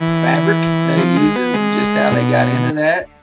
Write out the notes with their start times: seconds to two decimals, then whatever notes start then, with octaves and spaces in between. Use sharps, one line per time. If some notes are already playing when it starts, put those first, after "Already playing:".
Already playing: E3
0.97 F3
1.16 G#3
1.36 B3
1.54 G#3
2.12 B2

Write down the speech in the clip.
fabric that he uses and just how they got into that.